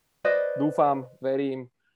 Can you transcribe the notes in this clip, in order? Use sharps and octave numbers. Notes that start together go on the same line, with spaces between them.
B4 C5 D5 D#5